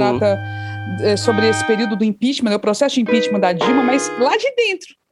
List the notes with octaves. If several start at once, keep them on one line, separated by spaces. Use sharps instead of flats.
G#2 G5
D#4 G5
D#4 B4
D3 F4 G#4 A#4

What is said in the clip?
trata é, sobre esse período do impeachment, né, o processo de impeachment da Dilma, mas lá de dentro,